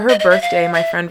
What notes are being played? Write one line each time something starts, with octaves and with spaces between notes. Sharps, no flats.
D#5
D#5
E5
F5
E5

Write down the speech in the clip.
her birthday, my friend